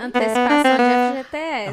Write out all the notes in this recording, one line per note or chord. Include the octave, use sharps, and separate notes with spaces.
B3
A3
B3
D4
C4
B3